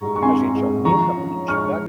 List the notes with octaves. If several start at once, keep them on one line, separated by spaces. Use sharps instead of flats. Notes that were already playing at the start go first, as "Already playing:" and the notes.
Already playing: G#2 G3 A#5 C#6
C#6
C4 G#5 C6
G#2
F3 A#5 C#6
C#4
G#3 C#6 F6